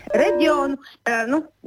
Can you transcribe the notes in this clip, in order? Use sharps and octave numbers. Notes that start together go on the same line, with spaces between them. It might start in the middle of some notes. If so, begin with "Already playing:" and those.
F4 D5 A#5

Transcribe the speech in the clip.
reģionu eh, nu,